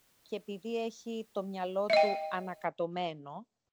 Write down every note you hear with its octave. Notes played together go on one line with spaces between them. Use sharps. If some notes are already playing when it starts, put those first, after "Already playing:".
D#5 E5 G5